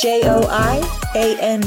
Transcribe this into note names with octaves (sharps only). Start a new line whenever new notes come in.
C2 B2 A3 D4
E1 E2 B2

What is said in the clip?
J O I A N